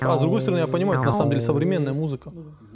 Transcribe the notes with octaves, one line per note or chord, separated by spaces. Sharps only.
C3
D3
C3
A#2
G#3
A#2
D3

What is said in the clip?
а с другой стороны я понимаю, это на самом деле современная музыка.